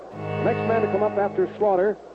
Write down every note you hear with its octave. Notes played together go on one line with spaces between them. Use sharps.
G#2 D#3 F#4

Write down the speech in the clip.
The next man to come up after Slaughter